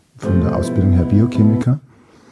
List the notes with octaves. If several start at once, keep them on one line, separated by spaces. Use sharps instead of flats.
C3 F3 A3 C4
B2 B3 E4
B2 B3 E4
B2 B3 E4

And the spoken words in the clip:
von der Ausbildung her Biochemiker